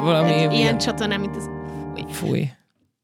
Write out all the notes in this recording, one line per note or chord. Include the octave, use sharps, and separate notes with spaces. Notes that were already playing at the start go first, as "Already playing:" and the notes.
Already playing: G3 A#3 G#5 A#5 C6
D3 D5 F5
D#2
A#3
G3
D3